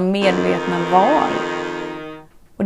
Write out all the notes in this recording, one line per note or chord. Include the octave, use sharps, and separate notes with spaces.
F2 D#3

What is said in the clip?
medvetna val. Och